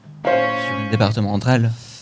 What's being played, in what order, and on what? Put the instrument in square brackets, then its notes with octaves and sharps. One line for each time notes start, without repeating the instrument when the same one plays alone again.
[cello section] C#4 [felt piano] C5 F5